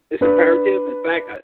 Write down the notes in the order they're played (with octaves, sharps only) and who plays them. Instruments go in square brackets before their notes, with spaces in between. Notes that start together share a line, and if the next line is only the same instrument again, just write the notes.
[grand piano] D4 B4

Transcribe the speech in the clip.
it's imperative. In fact, I,